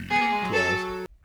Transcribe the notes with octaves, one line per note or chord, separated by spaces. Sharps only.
B3 G#4
A#3
G#3
F#3
A4